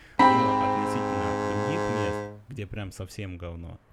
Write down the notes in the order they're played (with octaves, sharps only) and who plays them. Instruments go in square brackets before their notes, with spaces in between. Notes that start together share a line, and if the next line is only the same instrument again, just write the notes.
[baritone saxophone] G#2 [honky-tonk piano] C4 G4 [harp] B5